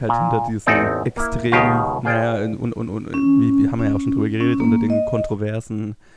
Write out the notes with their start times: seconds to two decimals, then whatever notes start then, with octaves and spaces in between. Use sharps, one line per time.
0.09 A#2
0.67 A1 E2 C4 D#4 A4 D5
1.17 A#3 E4
1.52 C#2 B2 D#3 G4 D#5 F5
2.05 F4 G#4 C5 D5 G5
3.14 C#4
3.79 C#4
4.41 C#4
4.60 A#3
4.90 D#5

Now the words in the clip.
halt hinter diesen extremen, naja, und, und, und wie, wie haben wir ja auch schon drüber geredet, unter den Kontroversen,